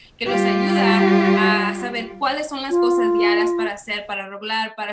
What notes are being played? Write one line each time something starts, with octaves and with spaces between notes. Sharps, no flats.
G3 F4 G4
F4